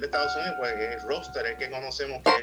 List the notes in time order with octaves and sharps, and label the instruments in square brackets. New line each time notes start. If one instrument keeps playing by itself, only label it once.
[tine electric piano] F#5 F6
[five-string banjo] A#4 C5 F5 [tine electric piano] F#5 C#6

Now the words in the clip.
de Estados Unidos, pues el roaster es el que conocemos que es